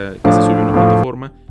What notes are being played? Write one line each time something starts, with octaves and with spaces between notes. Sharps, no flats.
A2 F3 D4
A2 F3